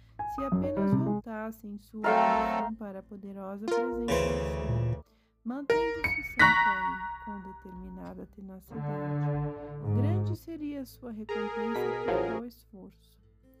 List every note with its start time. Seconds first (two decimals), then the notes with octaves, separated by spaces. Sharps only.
0.19 G#5
0.38 D#6
0.52 F#2
0.63 C#5
0.77 G3
0.92 C3
1.06 G#3
2.04 F#3 A3 C4 A4 A#4 F5 G5
3.68 F4 A#4
4.08 D2 C#3 E3 C5
4.68 A#2
5.70 A#4
6.04 C#7
6.39 A#5 C#6 F#6 A#6 B6
8.73 D3
9.82 G#2
11.29 G#4 A#4 A#5
11.75 B2 B6
12.08 A1 F3 F#3